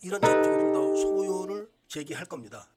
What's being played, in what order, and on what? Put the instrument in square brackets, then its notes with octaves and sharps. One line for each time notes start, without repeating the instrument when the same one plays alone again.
[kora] D#4 A4 B4 [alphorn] G4